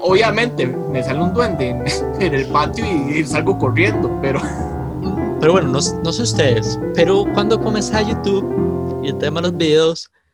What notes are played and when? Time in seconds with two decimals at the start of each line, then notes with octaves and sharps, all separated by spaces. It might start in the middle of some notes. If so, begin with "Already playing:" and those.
Already playing: F4
0.09 G1
0.25 D3
0.42 D3
0.57 F3
0.73 E3 G4
0.89 G1
0.95 E5
1.06 G1
1.15 F5
1.22 F2
1.38 D2 E5
1.53 D2
1.59 D5
1.69 D2
1.80 B4
1.86 D2
1.92 G4
2.01 C3 A4
2.17 C2
2.33 C3
2.50 C2
2.65 E2
2.82 E2
2.97 B2
3.14 B2
3.30 A1
3.46 A1
3.62 A2
3.77 A1
3.86 E4
3.94 D2 F4
4.10 F3
4.26 D2
4.42 D2
4.58 E2
4.73 F1
4.90 F1
5.05 E2
5.17 E4
5.22 C3 F4
5.38 C3
5.43 E4
5.54 F2
5.64 F2 F4
5.85 B1 A4
6.02 B1
6.18 A2
6.33 B1
6.49 B1 A4
6.65 B1 A4
6.81 F3 B4
6.98 B1 G4
7.13 C2 F4
7.25 C2 E4
7.37 F4
7.45 C2
7.61 B2
7.78 B2
7.93 E2
8.09 E2
8.25 B2
8.41 C3 F4
8.51 G4
8.57 F2 F4
8.73 C3
8.90 C3
9.06 G2
9.22 G2
9.38 F3
9.54 D3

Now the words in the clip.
Obviamente, me sale un duende en, en el patio y, y, salgo corriendo, pero... Pero bueno, no, no, sé ustedes, pero cuando comencé a YouTube y el tema de los videos,